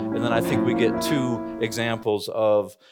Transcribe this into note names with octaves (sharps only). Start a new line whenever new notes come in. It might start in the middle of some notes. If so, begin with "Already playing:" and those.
Already playing: A2 G3
C#4
F3
A2
A#3
E4